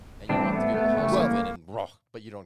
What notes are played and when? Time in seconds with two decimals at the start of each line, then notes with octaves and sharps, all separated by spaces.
0.29 A2 E3 G3 C4 D4
0.52 A3 B3
0.74 A3 B3
0.97 C#3 E3 G3 A3
1.20 A#3